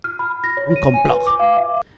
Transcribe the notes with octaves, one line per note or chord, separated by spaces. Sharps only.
F6
B5
A#6
C#5
D#7
G#5
B4
D6
F5
E5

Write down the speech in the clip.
Un complot.